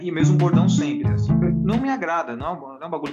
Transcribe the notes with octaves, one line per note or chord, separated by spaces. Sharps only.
D3 D4
B2 F3 G#3 B3
D4
D#1 G#2 G#3
C#2 E3 G3 A3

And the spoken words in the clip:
E mesmo um bordão sempre, assim, não me agrada, não, é não é um bagulho